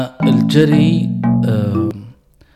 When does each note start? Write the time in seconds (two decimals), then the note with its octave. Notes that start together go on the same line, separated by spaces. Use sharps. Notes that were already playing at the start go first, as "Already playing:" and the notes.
0.20 E3 A3 C#4
0.72 B2 F#3 A#3
1.24 B2 F#3 A#3
1.75 E4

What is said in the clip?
الجري آم،